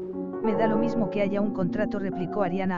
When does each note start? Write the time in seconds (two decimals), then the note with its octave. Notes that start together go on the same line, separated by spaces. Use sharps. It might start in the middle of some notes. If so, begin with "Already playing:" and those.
Already playing: F#3
0.13 C#4
0.33 F#3 F#4
0.44 A4
0.50 C#5
0.54 D#3 C5
0.64 C#5
0.74 C#4 C#5
0.95 F#3
1.15 A#2
1.36 C4
1.57 A#2
1.77 C4
1.97 F#3
2.12 F5
2.18 F#3 F#5
2.38 C#4